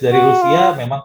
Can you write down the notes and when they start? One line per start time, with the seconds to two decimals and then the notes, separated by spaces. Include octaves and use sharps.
0.12 F#4
0.42 F4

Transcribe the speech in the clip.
dari Rusia memang